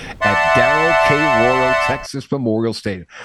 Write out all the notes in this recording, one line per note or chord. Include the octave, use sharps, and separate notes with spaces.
D5 E5 F#5 A5 C6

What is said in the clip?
at Darrell K. Royal Texas Memorial Stadium.